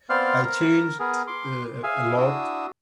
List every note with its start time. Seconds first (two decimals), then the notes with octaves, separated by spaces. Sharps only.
0.10 B3 C4 C5 D5 F5 F6
0.44 A#4
1.00 B3 G#4 A#4
1.27 C6 D6
1.83 G#4 E5 F5 G#5
2.17 D4 E4 F#4 D#6 E6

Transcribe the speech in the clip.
I changed uh, a lot.